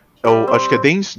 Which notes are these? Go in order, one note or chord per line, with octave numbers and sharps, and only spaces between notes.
G3
C4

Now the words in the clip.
É o, acho que é Dan,